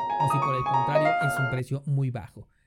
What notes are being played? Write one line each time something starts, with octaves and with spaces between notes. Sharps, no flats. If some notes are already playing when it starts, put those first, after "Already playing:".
Already playing: A#5
G#5
A#5
D#6
C#6
G#5
A#5
D#5
F5
F6
F6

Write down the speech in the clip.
o si por el contrario es un precio muy bajo.